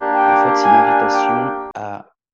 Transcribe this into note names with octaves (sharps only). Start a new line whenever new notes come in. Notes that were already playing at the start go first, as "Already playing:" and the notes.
Already playing: A#3 D4 G4
G5
G#5
G5